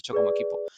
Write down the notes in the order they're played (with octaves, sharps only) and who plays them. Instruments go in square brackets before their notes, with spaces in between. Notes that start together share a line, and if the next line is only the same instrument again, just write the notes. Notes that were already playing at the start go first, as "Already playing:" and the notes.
[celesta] G#4 B4 D5